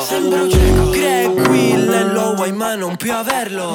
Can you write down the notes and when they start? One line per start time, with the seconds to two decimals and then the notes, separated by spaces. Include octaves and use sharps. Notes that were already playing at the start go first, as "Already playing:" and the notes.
0.22 F#3
1.37 C3 D#3
1.88 G3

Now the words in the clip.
Sembro cieco. Greg Will lo vuoi ma non puoi averlo.